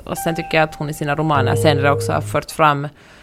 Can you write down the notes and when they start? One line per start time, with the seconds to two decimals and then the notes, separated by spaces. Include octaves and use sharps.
0.17 G5
1.34 G#2 A#4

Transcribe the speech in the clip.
Och sen tycker jag att hon i sina romaner senare också har fört fram